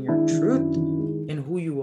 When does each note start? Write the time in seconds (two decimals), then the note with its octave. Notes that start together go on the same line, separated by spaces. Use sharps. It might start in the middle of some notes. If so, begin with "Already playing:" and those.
Already playing: G#3
0.08 D#3 D4 E4
0.31 D#3
0.53 F#2
0.76 D#3
0.99 G#3